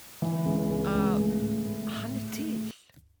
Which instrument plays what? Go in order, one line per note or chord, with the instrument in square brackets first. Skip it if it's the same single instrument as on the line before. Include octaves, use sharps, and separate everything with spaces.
[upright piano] E3
C#2
C#2
C#2
A2
A2
A2
A2
A2
A3